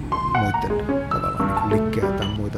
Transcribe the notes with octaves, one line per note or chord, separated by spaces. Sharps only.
C6
F#5
A#5
G#3
C#4
E6
G2
A5
A3
G3
F#7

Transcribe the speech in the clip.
muiden tavallaan niin kuin likkejä tai muita.